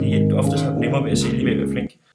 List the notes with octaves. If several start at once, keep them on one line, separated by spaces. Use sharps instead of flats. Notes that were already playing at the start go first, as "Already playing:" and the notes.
Already playing: G#1 G#2 D#3 C#4 A#4
G#1 G#2 D#3 C#4 A#4
D#3 C#4 G#4 F5
D#3 C#4 G#4 F5
C#2 C#3 F3 A#3
C#2 C#3 F3 A#3